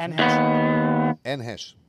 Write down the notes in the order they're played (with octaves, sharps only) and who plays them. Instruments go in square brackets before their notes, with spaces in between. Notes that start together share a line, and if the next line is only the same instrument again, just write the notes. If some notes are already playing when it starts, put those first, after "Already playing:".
[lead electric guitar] D#2 B3